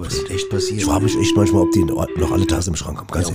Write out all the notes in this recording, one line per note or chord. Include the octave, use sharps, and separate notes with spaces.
G4
G4
F#4
D4
F#4
E4
G4
F#4
E4
E4